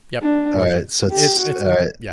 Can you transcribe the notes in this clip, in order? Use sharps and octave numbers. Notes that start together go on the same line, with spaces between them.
D4
G4
F#4